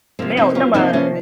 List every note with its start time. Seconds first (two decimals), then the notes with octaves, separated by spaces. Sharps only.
0.19 C3 F3 A#3 C4
0.37 C4 D#4
0.55 C#4 F4
0.74 C3 F3 A#3 C4 D#4
0.93 A#3 C#4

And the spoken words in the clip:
没有那么